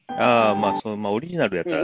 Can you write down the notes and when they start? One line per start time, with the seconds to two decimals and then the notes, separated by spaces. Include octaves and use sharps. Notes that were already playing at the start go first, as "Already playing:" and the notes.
0.09 B3 G5
0.25 B3
0.41 G3 G5
0.57 D3
0.63 A5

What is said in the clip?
ああ、まあ、そう、まあ、オリジナルやったらね。